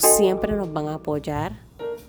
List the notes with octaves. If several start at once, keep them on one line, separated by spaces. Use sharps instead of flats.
D4 F#4 A4 D#5 G5 C6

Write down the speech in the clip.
siempre nos van a apoyar,